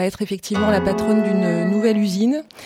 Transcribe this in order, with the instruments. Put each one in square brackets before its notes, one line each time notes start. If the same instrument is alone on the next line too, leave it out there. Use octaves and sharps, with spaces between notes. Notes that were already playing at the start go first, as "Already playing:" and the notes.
[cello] F2 [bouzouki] B3 F#4 G#4
[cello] A3 E5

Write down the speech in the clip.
à être effectivement la patronne d'une nouvelle usine,